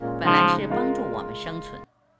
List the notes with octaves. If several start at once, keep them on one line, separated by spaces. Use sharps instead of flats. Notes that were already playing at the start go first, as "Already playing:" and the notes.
Already playing: A#2 G#3 C#4 F4 A#4
C#3 F3 G#3 D#4
G#3 F4 A#4